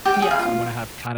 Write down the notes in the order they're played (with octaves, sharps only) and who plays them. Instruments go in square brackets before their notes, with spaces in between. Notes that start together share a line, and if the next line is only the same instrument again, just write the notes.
[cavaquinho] G4
G5
G#4
F5
F4